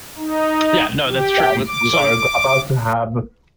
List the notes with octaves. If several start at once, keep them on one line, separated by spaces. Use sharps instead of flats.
D#4
G4
D6